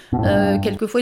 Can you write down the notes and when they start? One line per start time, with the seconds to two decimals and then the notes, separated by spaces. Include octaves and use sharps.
0.13 B2
0.19 A2
0.25 G2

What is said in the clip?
Euh, quelquefois,